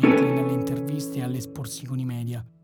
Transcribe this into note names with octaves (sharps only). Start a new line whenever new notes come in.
C#4 A4 B4 G#5